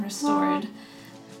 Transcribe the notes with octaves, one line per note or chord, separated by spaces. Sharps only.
D4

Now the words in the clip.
restored.